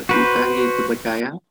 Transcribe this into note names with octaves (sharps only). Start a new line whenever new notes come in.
F#4 B4 C5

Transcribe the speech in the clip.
कहिए कि बचाया,